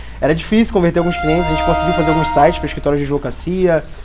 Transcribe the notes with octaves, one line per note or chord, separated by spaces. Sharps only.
F5
D#4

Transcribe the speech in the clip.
Era difícil converter alguns clientes, a gente conseguiu fazer alguns sites para escritórios de advocacia,